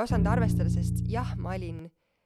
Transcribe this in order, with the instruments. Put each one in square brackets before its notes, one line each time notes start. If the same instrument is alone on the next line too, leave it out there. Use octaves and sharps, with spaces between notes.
[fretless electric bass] A#1 F2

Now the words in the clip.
osanud arvestada, sest jah, ma olin